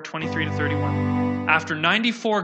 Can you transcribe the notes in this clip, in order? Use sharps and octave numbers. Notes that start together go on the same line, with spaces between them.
G2 D3 B3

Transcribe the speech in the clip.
23 to 31, after 94